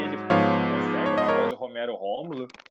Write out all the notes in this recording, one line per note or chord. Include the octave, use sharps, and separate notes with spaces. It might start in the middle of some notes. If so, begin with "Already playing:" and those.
Already playing: G#2 F#3
G#2 F3 B3 C#5 F5
C#5
D#5
A#4 C#5